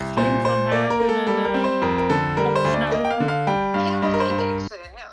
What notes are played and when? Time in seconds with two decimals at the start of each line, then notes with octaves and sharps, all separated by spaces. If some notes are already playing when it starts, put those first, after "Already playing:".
Already playing: C2
0.17 A#2 C5
0.44 A#2 C5
0.72 A#3 D5
0.90 A#4
1.00 A#3
1.09 A4
1.27 G3 A4
1.45 A#4
1.54 C4
1.64 C5
1.82 F2 A#4
1.98 A#4
2.10 D3 A4
2.37 G3 A#4
2.56 C5
2.65 D2
2.74 D5
2.92 A#3 D#5
3.05 G5
3.10 F5
3.20 D3
3.28 F5
3.47 G3 G5
3.74 G2 F5
4.02 G2 D#5
4.14 A#4
4.20 C5
4.30 G2
4.38 A#4